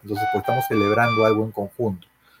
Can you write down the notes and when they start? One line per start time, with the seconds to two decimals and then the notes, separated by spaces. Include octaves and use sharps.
0.17 F#5
0.45 G5
0.74 D6
1.03 D6